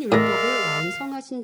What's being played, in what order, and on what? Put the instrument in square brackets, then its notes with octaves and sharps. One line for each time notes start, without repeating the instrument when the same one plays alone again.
[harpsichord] A2 [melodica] G#3 D5 E5 [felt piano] A#4 A#6 [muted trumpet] F5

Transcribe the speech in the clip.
율법을 완성하신